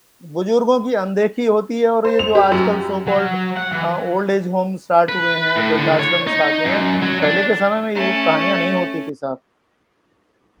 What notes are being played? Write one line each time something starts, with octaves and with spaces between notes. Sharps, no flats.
C5
F7
G4
F#2
F#3
F#5
E3
B4
A2
D3
C#5
D#4
F#2
F#3
D4
A3 C#4